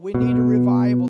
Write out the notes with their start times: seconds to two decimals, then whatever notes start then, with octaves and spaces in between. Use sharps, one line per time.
0.14 B2